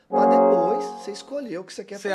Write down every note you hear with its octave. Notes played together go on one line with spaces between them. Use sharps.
F#3 A#3 C#4 G#4 C5